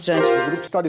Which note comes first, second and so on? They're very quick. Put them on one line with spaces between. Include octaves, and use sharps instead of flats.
G4 C5 A#4 F4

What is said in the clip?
diante. O grupo Estado